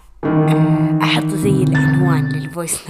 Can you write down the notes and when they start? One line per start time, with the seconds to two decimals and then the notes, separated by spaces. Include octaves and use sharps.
0.23 D#3 E3
1.43 B2 D3 C4
1.75 A6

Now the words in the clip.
آه، أحط زي العنوان لل voice